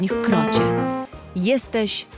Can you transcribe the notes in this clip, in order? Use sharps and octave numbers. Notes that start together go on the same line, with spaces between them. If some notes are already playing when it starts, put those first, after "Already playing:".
A#3
A3
A3
A#2 F3 A#3
C4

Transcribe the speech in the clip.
nich krocie. Jesteś